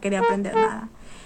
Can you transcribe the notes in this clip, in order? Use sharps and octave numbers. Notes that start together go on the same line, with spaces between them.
A#4
A4